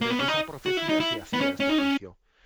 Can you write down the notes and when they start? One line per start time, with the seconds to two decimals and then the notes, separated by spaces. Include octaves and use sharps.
0.01 A#3
0.10 B3
0.19 C#4
0.28 D#4
0.66 F#4
0.77 E4
0.89 D#4
1.00 E4
1.33 B3
1.41 C#4
1.60 C#4
1.69 D#4
1.78 C#4